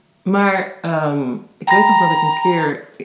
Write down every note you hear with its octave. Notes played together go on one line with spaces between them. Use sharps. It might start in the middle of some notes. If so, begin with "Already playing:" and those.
G5 A#5 B5 A#6